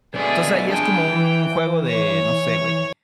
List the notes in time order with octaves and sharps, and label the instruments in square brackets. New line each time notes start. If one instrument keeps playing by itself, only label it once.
[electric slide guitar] B2 D3 D5 [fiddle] G#4 E5
[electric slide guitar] D4 G#4 G#5 [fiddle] G5
[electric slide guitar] E3
[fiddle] C#5